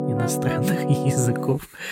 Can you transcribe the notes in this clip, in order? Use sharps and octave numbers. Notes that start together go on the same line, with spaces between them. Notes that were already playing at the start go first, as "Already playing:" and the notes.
Already playing: D3 F#3 B3
F4
E4